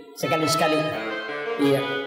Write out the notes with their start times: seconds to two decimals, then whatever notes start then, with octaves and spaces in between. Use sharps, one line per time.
0.22 A4
0.43 E5
0.58 D#5
0.92 A2
1.10 C5
1.29 D3
1.45 A#3
1.62 G#4
1.77 B3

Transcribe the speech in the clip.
Sekali-sekali. Iya.